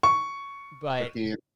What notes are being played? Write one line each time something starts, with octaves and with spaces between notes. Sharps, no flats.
C#6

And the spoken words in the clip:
But he